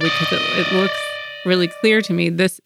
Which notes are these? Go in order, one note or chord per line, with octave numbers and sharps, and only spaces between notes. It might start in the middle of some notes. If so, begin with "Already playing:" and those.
D5 D#5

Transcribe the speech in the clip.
because it, it looks really clear to me, this